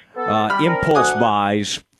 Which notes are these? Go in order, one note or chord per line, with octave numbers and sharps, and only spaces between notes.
B3 A4
G3 B5 F6
C4 D4 A#4
D2 F#5 G#5 D6 D#6